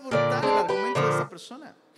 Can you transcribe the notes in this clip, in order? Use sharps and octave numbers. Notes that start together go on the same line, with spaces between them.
A#2 D3 D5
G#3 C4 D4
G4 B4
A#2 D3 F3